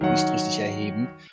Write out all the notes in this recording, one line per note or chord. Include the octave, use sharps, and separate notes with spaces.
D#3 F#3 F#5